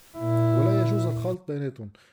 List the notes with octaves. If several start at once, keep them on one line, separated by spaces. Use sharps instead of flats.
A#2 E4